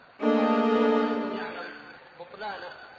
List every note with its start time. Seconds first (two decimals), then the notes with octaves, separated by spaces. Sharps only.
0.20 A3 A#3 D4 G#4 A4 D#5